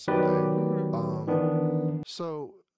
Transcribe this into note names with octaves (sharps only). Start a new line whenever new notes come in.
D#3 F#3 B3 G4 B4 D5
D#3 E3 B3 D4